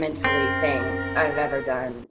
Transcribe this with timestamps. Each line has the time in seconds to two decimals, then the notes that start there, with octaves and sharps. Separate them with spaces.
0.07 F#2
0.24 C4 A#4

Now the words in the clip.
mentally thing I've ever done